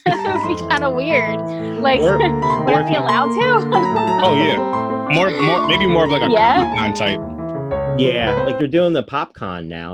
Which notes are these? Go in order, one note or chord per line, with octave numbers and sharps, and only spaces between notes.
G3 A#5
A5
G#2 A#5
B5
F2 C6
E3
E3
E3
A2 B5
E3
E3
A2
A#3
D2
D3 A#5
A#3
C3 B5
C6
D#3
G#5
D#3
C3
A#3 C6
A#3
D3
A#3
F#3 B5
A#5
A2
A5
F#3 A#5
A2
G3
C4
A2 C6
C4
D4
D4
D4 C#6
D6
A3 C#6
C6
D2 B5
D3
D3 A#5
F3
D#2
D#2
G#5
G#3 A5
G#3
E3
D#2
E3
C#3
C#2 C#5
C#3
F3
C#2
B4
C4 C5